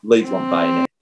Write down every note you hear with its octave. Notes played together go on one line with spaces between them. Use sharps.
C4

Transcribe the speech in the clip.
Leeds weren't buying it.